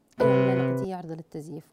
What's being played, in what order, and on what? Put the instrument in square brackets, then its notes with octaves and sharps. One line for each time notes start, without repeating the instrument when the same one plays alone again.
[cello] C3 [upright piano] B4